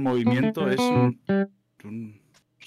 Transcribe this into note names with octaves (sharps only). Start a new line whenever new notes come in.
B2 B3
A3
G3
B3
B2
G3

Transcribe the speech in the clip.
movimiento es un, o